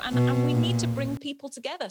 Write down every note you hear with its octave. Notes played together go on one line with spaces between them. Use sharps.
B2
A#2